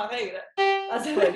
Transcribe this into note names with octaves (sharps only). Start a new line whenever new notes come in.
G4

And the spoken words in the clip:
a regra. Estás a ver?